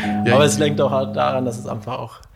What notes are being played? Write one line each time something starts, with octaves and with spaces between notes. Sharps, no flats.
G#2 F#5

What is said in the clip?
Ja, aber es lenkt auch daran, dass es einfach auch